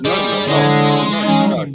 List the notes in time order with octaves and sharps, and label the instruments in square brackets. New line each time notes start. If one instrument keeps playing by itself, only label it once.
[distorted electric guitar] G3 D5 [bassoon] G#3
[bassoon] A2 [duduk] D3 [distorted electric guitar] G#3
[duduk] C#4 [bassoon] D#4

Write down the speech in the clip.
Synonim, no, synonim, synonim tak.